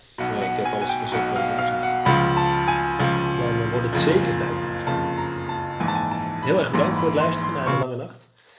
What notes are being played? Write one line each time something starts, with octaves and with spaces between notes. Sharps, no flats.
B1 B2 F#5
F#5
G#5
G#5
G5
B1 B2 F#5
F5
F5
F#5
C#2 C#3 F3 B5
A5
G#5
C#2 C#3 F3
F#1 F2 C#3 F3
F#1 F2 C#3 F3 A5
A#5
A5
A#1 G#2 E3 G#5
A5
G#5
A5
B5
A#1 G#2 E3 C6
B5
C6
C6
C#3 C#6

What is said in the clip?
nee, ik heb alles gezegd wat ik wou zeggen. Dan eh, wordt het zeker tijd om afscheid te nemen. Heel erg bedankt voor het luisteren naar De Lange Nacht.